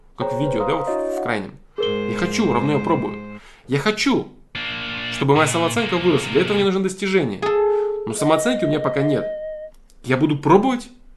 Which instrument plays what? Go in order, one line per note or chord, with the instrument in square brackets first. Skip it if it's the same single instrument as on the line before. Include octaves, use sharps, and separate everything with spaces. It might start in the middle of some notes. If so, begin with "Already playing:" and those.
[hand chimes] G#4 C5 C#5 G5 A#5
B4 C5
F5 A#5 C6 D#6
D4 E4 F#4 C#5 D#5
F5 F#5
[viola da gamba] G#2 C5 [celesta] G#4 A#4 G7
[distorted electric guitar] A#3 D4
A#2
C3 A#3
[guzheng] G#4 A4
[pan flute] D#5